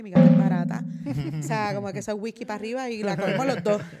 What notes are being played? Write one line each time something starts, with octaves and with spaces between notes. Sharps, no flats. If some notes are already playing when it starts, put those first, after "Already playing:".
E3 F#3 G3 A#3 B3 C5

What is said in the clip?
y mi gata es barata. o sea, como que soy whisky para arriba y la comemos los dos.